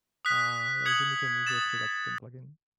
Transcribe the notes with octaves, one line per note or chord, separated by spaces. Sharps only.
D#6 F#6 B6
D#6 G#6 C#7 F#7
D#6 A6 E7